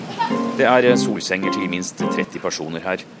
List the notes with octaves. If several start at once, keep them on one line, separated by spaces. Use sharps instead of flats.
A#3 C#4 G#4 C5
C#3 G#3 C4 D#4 G4
G3 C#4 F4 C5
G3 A#3 C#4 G#4 C5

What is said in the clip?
Det er solsenger til minst 30 personer her,